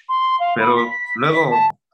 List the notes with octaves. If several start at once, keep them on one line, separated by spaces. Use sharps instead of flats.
C6
F5
B5
B6
B6
A5